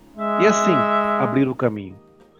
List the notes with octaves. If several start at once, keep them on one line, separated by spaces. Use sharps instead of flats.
G#3 E5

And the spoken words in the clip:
E assim, abrir o caminho.